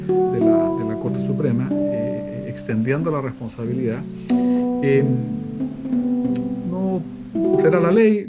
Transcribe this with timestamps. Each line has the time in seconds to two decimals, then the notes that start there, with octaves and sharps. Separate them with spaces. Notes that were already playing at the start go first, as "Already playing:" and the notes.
Already playing: D3 F#3 A3
0.09 F#4
0.41 E4
1.06 C3 G3
1.71 D4
2.36 C3 G3
3.01 C4
3.65 C3 F#3 A3
4.30 B3
4.95 D3 A3
5.60 C4
5.85 C4
5.93 B3
6.25 B2 G3 C4
7.35 E4
7.44 F#4
7.53 D3 G3 G4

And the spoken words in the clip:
de la, de la Corte Suprema, extendiendo la responsabilidad. Em, no será la ley